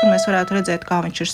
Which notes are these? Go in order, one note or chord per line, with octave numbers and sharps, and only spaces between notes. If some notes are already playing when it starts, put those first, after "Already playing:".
Already playing: E5